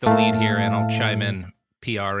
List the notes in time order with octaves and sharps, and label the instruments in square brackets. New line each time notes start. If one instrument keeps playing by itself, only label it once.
[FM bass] A2 [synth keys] A3 A#3 [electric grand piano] E5 F5 A5